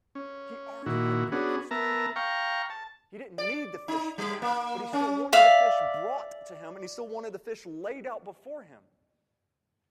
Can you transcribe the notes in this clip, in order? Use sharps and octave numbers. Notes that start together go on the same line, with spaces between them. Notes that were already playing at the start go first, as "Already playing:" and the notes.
C#4
A#2 D#3 E4 F#4
B3 C#4 D4 F#4 G#4
B3 A#4 E5 A5 A#5
F5 G5 A#5 C#6
A5
D5
D#4
G3
A#3
C#4
D5 E5 F5